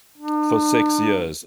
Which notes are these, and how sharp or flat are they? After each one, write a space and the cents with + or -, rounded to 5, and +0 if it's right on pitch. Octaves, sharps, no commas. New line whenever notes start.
D4 +45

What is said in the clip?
for six years.